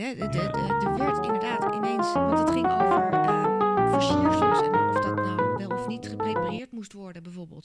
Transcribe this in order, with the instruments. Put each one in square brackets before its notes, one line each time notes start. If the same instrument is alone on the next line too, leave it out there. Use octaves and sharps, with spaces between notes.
[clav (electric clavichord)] C#2 E5
D#5
C#2 A#4
A#4
D#2 G4
G4
G#4
F#3
A4
G#3 A#4
G4
G#4
G#3 G4
F4
F2 C#4
D#4
F2 E4
F#4
F#3 G4
F4
F#4
D#3 F#4
G#4
B3 A4
G#4
A#1 G4
C#4
F#2 D4
D#4
D3 G#4
A#4
A4
G#2 A#4
C5
G#2
C5
A#2 B4
B3 B4
G#2
A4
F3 B4